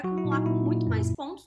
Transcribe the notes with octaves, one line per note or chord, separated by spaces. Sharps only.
F#3 F#4
E4
A#2
D#4
A#2 E4
A#2
F#2